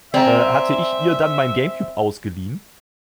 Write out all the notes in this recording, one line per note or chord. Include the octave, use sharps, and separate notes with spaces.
C4 D5 E5 G#5 A#5